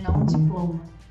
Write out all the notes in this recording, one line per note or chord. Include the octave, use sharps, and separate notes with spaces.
E2
D3
C#3
E3
D#3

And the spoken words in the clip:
Não o diploma.